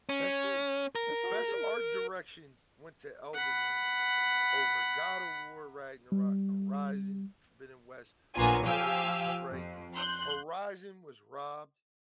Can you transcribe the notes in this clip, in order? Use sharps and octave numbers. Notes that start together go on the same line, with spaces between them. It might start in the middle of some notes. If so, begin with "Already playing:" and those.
C#4
A#4
F#5 B5
G3
A#1 F#3 A#3 B3 F4 G#5
F3 G4 F5 G5 G#5 E6
F2
C6 F#6 G6